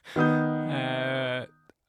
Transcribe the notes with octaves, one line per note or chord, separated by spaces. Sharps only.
D#3 B3 D#6 G6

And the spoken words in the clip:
Eh,